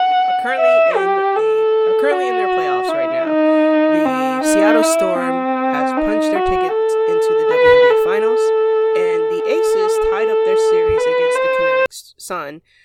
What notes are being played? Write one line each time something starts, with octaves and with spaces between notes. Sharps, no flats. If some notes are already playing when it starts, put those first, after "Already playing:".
Already playing: F#5
E5
G4
A4
F#4
E4
D#4
C4
D#4
E4
C4
D#4
F#4
A4
B4
A4
A4
A4
B4
C5